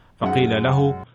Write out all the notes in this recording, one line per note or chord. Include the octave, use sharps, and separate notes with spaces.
F#2 G#3 F#5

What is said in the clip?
فقيل له: